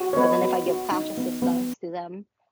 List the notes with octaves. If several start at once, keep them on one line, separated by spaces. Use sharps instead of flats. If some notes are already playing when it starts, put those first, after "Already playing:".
Already playing: F#4
C#5
B3 B4 D#5
F#4
F#4
D#4
B3
B3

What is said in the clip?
But then if I give cash assistance to them,